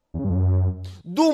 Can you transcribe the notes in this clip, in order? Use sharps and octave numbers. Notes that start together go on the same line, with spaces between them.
E2
C#3
G2
F2
F#2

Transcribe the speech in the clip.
Do